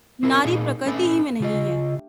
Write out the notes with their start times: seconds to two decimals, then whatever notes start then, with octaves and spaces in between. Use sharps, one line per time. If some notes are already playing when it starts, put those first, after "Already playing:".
0.23 C4 E4 F4 A#4
0.44 A#2 D#4 G#4 F5
0.86 C#4 A4 B4 G#5
1.40 C#3 F4 D#5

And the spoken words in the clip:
नारी प्रकृति ही में नहीं है।